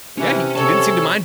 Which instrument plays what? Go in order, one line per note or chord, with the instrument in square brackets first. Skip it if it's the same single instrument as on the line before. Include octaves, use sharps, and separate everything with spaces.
[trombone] C3 [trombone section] E3 [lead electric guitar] C#4
[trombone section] C#4 [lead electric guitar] A4 A5 [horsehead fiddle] C#5